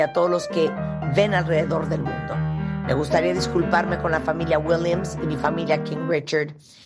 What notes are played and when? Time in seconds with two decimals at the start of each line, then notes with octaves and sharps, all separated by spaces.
0.04 G5
0.15 F5
0.27 D#5
0.39 D5
0.50 G3 C5
0.67 F5
0.75 D#2 D#5
1.02 D#3 F5
1.28 D#2
1.54 G3
1.80 D#2
2.06 D#3 G4
2.32 D#2
2.57 G3
2.84 D2
3.10 C3 D#4
3.35 D2 A#3
3.61 G3 A3
3.87 D2
4.13 C3
4.39 D2
4.65 D#3 A#3
4.92 D2 A3
5.17 C3 A#3
5.43 G3 A3
5.69 D#3 A#3
5.96 C4